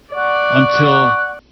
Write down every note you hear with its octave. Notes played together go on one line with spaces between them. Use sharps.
D5 F#5 C#6 F#6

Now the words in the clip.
until